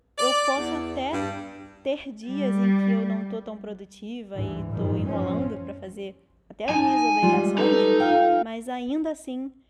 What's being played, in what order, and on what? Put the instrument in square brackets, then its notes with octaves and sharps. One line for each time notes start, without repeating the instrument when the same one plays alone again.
[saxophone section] D5
E2
G2
[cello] G3
[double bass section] D2 G#2 D3 E3
G1 F#2 A2 D#3 F3 G3
F3 C4 C#4
[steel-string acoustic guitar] D#4 A5 [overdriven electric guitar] G#5
[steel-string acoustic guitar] G3 G#3 F4
[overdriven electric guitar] D#4 [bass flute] A4 [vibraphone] B4
[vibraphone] F4 F5 [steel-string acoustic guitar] G5